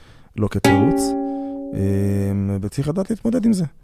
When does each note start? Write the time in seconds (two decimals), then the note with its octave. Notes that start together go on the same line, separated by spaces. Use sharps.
0.64 C#4 G4